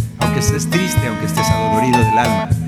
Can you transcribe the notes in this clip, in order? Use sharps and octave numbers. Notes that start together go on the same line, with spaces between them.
G#3
D#4
A3
A5
A3